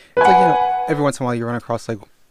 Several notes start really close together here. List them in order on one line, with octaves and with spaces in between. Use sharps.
B4 G#5 F#5